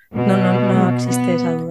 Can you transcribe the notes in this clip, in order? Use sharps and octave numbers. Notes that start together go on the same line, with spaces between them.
B2
B3